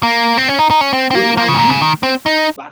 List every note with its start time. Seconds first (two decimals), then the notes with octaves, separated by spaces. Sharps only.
0.03 A#3
0.38 C4
0.48 C#4
0.59 D#4
0.70 D#4
0.81 C#4
0.93 C4
1.11 C4
1.15 A#3
1.37 A#3
1.48 C#3
1.54 G#2
1.58 A#2
1.70 C#3
1.82 D#3
2.03 C4
2.26 D#4